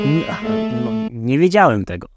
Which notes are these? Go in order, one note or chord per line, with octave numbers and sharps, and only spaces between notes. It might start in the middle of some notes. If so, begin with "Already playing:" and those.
Already playing: G#3
A3
A3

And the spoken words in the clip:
no, no, nie wiedziałem tego.